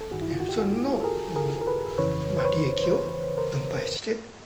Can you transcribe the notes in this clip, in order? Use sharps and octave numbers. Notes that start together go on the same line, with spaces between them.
A4
G1 G2 D#3 F#4 G#4
E4
F4
F#4
G4
F#4 G#4
A4
G#4 A#4
G#4 A#4
A#4
A4 B4
G1 F2 C#3 E3 B4 C#5
C5
B4 C#5
C5
B4 C#5
A#4 C5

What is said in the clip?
えその、おまあ、利益を分配して